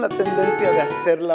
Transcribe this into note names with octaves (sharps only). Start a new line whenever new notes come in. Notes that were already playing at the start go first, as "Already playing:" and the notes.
Already playing: D#4
F#4
G#4
A4
A#4
A4
A#4
B4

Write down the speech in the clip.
la tendencia de hacerla